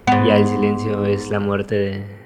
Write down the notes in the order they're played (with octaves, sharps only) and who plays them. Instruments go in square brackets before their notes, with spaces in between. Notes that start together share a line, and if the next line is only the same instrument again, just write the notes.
[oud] G#2 B3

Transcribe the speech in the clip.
Ya el silencio es la muerte de,